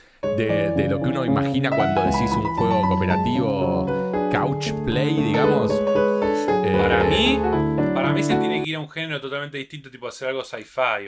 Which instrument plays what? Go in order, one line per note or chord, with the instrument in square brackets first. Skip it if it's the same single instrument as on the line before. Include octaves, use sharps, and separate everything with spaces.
[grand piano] G#3 [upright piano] C#5
[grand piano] E3 [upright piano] D5
[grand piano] C#3
E3
C#3
C#3
[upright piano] E5
[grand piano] E3 [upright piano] F#5
[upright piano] G#5
[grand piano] C#2
[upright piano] B5
[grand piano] E3 [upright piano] B5
[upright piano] B5
[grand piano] F#2 [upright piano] A5
[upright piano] A5
[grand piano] F#2 [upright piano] B5
[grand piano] G#3 [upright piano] A5
[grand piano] C#3
F#3
[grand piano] F#3 [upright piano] B4
[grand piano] D4 [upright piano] G#4
[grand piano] D3
A3
D3
A3
[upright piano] A4
[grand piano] G#3 [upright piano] B4
[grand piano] G#3 [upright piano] C#5
[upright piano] C#5
[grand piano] G#3 [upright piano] B4
[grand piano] D4 [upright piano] A4
[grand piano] F#3 [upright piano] G#4
[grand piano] D2 [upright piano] B4
[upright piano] G#4
[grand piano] D2 [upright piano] A4
[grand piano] A3 [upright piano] G#4
[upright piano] F#4
[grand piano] D3 [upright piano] E4
[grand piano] F#3 [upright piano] D4
[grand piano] D3 [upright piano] E4
[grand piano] A3 [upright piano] F#4